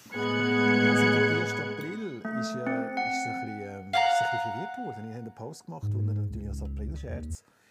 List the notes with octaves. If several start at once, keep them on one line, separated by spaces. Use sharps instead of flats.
A2 G#3 B3 F#6 G#6 C#7
A3
C4
F#5
F5 F#5 A#5
G#2
C#2
D#2